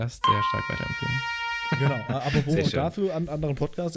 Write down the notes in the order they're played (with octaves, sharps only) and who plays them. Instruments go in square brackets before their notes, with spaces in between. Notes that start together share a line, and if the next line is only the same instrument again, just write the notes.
[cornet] A#4 [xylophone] C6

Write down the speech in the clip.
Gast sehr stark weiterempfehlen. Genau, apropos dafür an anderen Podcasts.